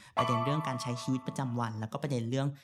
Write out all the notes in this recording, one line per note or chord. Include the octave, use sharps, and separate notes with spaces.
E5 A5 B5 C#6 D6 F#7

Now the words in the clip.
ประเด็นเรื่องการใช้ชีวิตประจำวัน แล้วก็ประเด็นเรื่อง